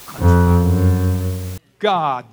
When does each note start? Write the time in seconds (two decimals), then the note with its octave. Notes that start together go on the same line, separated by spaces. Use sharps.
0.19 F2
0.62 F#2